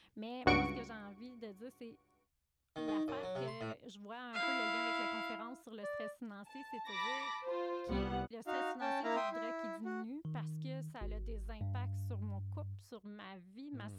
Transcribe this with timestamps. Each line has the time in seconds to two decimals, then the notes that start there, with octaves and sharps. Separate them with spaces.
0.46 C#2 G2 F#4 C#6 D7
2.76 D#3
2.88 D#3
3.08 F#2
3.23 F#3
3.35 C3
3.48 C6
3.61 A2
4.34 E4 F5
5.83 D5
6.47 A5
6.88 A5 B5 D6 A#6
7.44 F4 C5
7.88 C2 G3 B3 F#5
8.47 D#4 F#4 F5
8.81 C#4 G5 A5
9.04 A#3 E4 F5 A#5
9.16 E5 G5 C6 D#6
9.32 E4
9.85 F#4
10.25 D#3
11.01 G#1
11.61 G2